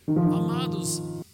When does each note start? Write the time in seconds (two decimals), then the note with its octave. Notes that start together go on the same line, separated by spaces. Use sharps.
0.08 D#3
0.16 F3
0.27 D#3